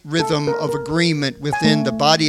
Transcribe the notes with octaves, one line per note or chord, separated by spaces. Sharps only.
A4
A#4
A#4
G#5
A3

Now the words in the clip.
rhythm of agreement within the body